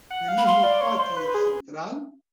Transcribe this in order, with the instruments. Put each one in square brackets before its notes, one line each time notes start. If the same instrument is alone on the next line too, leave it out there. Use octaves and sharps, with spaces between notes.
[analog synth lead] F#5
F5
[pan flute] B5
[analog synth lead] F5 [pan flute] C6
[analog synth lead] D5
C#5
C5
B4
G#4